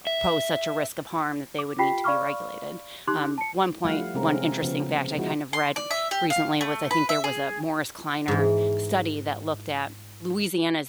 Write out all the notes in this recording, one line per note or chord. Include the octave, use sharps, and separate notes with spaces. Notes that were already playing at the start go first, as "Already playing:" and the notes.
E5
D6
F4 G4 G5 B5 B6 C7
D5 F5 B5 C#6 D6 F6
D#4 G4 C6 D6 F#6
A5 C#7
F3 G3 A3 E4 F5 F#5
C3 G#3 C4 C#4 E4 A#4
C#3 F3 B3
F3 G#3 D#4 E4 F#4
C6
D5
E5
G4
F5
A3
B4
E5
G#4
G#2 E3